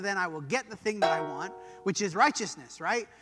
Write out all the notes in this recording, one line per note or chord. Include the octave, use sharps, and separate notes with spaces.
F#4 A#4 E5 G5